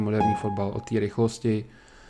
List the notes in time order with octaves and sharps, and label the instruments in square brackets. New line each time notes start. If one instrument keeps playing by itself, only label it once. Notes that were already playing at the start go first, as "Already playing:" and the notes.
[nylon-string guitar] G#5